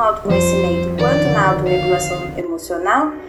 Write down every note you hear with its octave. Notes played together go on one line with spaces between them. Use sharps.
G3
F2 F3 C5
D#3 D5
D3
D#3
F5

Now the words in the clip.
autoconhecimento quanto na autorregulação emocional,